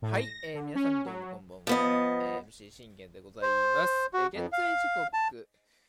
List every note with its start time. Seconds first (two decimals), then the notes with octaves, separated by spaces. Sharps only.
0.02 A2
0.19 A#6
0.54 D3
0.75 C#4
1.06 F#3
1.67 F3 B3 D#5
3.42 C5
4.14 F#4
4.34 F2
4.53 F5
5.13 A5